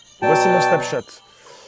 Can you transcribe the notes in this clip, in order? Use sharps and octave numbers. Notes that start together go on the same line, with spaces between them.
B2 F#3 F#4 D5 G5 A5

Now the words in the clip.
Voici mon Snapchat.